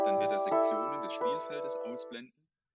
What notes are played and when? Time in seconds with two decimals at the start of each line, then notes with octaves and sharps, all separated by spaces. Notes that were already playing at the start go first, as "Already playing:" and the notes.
Already playing: E4 G4 D5
0.51 E4 A4 E5
1.21 B4